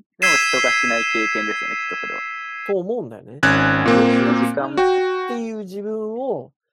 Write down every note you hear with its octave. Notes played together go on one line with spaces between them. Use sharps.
E6 G#6 B6 C7 D#7 E7
G#1 C#4 F#6 G#6
A#2 A#3 C4
F#4 G5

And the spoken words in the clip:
でも人がしない経験ですよね、きっとそれは。と思うんだよね。はい。めんど数くさいなっ時間、ていう自分を